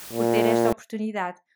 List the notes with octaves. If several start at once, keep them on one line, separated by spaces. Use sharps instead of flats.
A#2